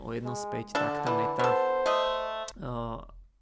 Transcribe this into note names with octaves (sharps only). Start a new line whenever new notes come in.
G#3
D3 D4 A4
E3
B3 A4 C5
A3 D#5